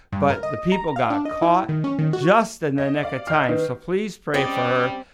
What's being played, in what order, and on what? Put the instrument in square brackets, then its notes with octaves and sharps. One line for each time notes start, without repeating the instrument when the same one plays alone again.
[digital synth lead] G2
A#4
D#5
A#5
F5
D4
D#5
E4
D#3
C#4
D#3
F#4
[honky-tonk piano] D#5
D5 F5
[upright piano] D#5 F6 [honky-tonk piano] G6 C7
[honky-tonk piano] D#3 [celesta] B4
[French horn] G3 [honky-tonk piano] C4 F#7 [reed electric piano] C#4 [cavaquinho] G4 D5 D#5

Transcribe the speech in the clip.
But the people got caught just in the nick of time. So please pray for her